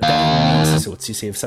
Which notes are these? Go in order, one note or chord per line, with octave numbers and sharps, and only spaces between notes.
D#2 F5